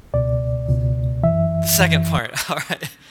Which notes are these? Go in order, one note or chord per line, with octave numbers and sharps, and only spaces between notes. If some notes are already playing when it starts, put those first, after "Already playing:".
C#2 B2 D5
C#2 B2
E3 E5
F#2
F#2 E3